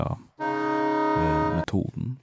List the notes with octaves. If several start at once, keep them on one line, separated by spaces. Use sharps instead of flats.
C#3 D#4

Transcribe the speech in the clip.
av øh, metoden,